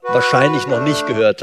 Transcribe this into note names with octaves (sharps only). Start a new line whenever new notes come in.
F#4 B4
A3 D4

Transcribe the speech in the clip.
wahrscheinlich noch nicht gehört